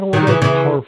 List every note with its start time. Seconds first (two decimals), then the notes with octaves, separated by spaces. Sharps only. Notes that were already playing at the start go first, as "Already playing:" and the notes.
0.13 D#3 F#3
0.27 C#3 E3
0.42 C#3 E3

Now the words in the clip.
don't want my power